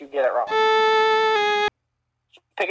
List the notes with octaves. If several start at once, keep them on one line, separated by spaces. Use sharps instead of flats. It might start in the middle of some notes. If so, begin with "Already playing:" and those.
A4
G#4